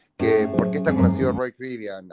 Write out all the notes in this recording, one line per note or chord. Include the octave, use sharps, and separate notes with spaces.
A2 A3 C#4 G#4
F#3 C#4 G#4 C5
G#2 D#3 G#3 C4
F#2
D#3 G#3 C#4